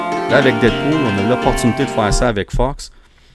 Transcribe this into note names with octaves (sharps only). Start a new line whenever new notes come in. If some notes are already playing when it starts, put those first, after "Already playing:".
Already playing: F3 A3 D4 F4
A4
G4
A3 D4 F4
A#3 A#4
C3 A#3 A#4
C4 C5
G3 A#3 F4 C5
A#3 A#4
C3 A3 A4
G4
G3 A#3 F4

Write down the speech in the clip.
Là, avec Deadpool, on a l'opportunité de faire ça avec Fox,